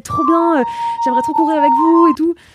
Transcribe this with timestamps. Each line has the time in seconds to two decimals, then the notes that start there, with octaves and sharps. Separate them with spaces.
0.09 D6
0.25 C6
0.39 A#5
1.32 A5
1.54 A#5
1.77 C6
1.85 A#5
1.93 C6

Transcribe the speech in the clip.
trop bien, euh, j'aimerais trop courir avec vous et tout.